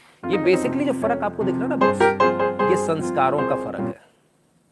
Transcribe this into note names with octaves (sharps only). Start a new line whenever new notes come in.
F2 F4
D#4
C#4
C4 D#4
C3 F3
F2 C#4
C3 F3
G2 G#4 C5
G4 A#4
F3 C4 F4 G#4 C5
G#4 C5
G2 G#4 C5
F3 C4 F4
C2 G#4 C5
A#2 G3 C#4 F4